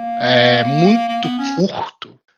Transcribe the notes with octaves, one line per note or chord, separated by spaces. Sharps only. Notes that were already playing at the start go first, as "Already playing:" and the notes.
Already playing: A#3
A#3
B3
C#4